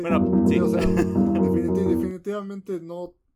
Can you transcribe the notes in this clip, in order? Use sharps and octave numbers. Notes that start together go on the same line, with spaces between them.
E2 G2
F#2
E2 G2
F#2 A2
F#2 A2
F#2 A2
E2 G2
E2 G2
F#2
E2
F#2
E2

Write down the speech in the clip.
Bueno, sí. o sea, definitivamente no,